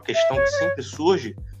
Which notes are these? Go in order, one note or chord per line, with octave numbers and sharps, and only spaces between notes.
E5
C#5
D5
C#5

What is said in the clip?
questão que sempre surge,